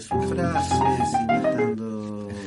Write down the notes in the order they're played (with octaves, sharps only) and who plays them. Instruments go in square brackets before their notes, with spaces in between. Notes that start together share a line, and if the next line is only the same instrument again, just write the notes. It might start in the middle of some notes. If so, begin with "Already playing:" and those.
[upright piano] F2 C3 G3 G#5
F1
G#5
F2 C3 G3 G#5
A#5
G#5
D#2 G#5
G5
D#3 G3 C4 F5
D#5
G#4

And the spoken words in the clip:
sus frases, imitando